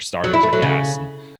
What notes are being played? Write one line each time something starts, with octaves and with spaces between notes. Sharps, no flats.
F#3
E4
A3
F#3
C#3